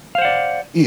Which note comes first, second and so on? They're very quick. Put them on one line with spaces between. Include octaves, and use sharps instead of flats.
F5 C5 F#5 D5